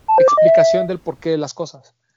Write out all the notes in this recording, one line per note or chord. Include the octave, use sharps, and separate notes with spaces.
A5
C5
D6
D#5
E5